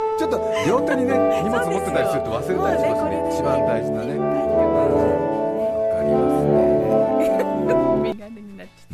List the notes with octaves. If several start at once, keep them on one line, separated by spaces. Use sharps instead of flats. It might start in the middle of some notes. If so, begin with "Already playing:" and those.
Already playing: A4
E2
A3
G2
E3
G2
A3 G4
E2
E3
E2
A3
E2
D3
E2
A3 D4
E2
E3
E2
A3
D2
D3
D2
A3 G4
E2
D3 E4
E2
A2 D4
A2
A3
A3
A3
D2
D3 C4
D2
A2 A3
A2
A3 C4
D4
A3 C4
G3 D4
D2
C3 E4
D2